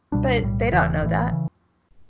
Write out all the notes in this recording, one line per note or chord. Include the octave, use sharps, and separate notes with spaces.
C#2 B2 G3 D4
B1 A2 G3
E1 E2 C#3 E3
A1 A2 E3
C#3 E3